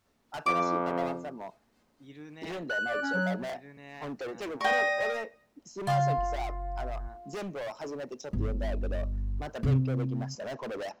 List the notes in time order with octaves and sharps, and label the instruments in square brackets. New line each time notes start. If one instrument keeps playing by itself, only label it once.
[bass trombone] F2 [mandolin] D6
[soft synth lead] F#6
[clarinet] D5
C#4
F#3
[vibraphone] D5 [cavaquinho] G5 C#6 [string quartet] D#6 A#6
[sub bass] C#3 [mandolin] F4 F5
[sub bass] F#1
[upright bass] G1
C3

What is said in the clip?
新しいパダワンさんもいるいるね。んではないでしょうかいねるね。本当に。てかこれうん俺島崎さあの全部を初めてちょっと読んだんやけどまた勉強できましたねこれで。